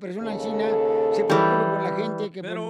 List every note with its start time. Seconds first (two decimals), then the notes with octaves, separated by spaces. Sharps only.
0.22 D#2 C#3 A4
1.30 E3 G3